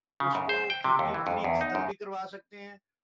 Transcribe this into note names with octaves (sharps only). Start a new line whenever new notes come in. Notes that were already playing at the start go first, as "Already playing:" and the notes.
C#3
F#2
C5
G5
C3
D#2
E3
F2
E2
D#4
F#2